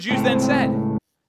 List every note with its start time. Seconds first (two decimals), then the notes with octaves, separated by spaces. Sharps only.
0.11 C#2 A2 C4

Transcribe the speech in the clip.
Jews then said,